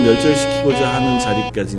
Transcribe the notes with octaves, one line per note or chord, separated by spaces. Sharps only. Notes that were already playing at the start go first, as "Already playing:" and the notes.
Already playing: C#4
B3